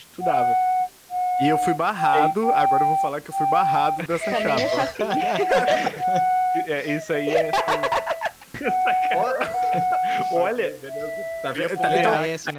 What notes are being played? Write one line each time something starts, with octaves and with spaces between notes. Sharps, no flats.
F#5
F#5
G5
G5
G5
E5
D#5
E5
G5
F#5
E5
F#5
F#5
E5
D#5
E5
F#5
C5
D#5
E5
F#5
E5
F#5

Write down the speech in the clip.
estudava. E eu fui barrado, e... agora eu vou falar que eu fui barrado dessa chapa. é, isso aí é. Olha, tá vendo? Tá, então, esse, né?